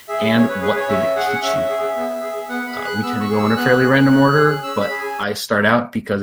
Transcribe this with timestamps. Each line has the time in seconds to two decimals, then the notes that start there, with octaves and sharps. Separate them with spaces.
0.08 G#4 E5
0.35 C#4 C#5
0.48 B4
0.62 G#4 B4
0.76 C#5
0.89 C#4 E5
1.15 G#4 F#5
1.43 C#4 E5
1.69 G#4
1.96 B3
2.22 G#4
2.49 B3 F#5
2.67 B5
2.76 G#4
2.84 F#6
3.03 B3 E6
3.20 C#6
3.30 G#4
3.38 E6
3.56 B3 F#6
3.83 G#4
4.10 C#4
4.36 G#4
4.63 C#4 E6
4.80 B5
4.90 G#4
4.98 G#5